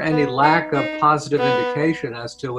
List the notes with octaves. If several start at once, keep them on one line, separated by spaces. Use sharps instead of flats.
B3
D#4
D#4
B3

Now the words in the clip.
any lack of positive indication as to